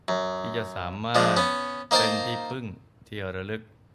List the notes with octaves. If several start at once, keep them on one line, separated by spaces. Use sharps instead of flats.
F#2
F3 G#3 D4
B3 C#4
A#3 D#4 C5 F5 G5 A5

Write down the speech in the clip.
ที่จะสามารถเป็นที่พึ่งที่ระลึก